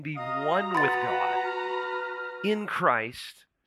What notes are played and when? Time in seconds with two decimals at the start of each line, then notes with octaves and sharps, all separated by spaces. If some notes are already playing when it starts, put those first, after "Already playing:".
0.16 F#4 D#5 F5 A#5 D#6
0.75 B4 F#5 B5 C6 A6
1.45 F6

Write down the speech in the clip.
be one with God in Christ